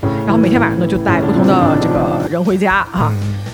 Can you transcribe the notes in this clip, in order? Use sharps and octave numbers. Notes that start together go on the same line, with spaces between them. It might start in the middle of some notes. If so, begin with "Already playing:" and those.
A2 C#3 C#4
E3
A2
E3
A2 C#3 C#4
D3 D4
C3 F3 C4
C#3 C#4
A2 D4
D#4
D3 D4
F3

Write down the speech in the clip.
然后每天晚上呢就带不同的这个人回家啊。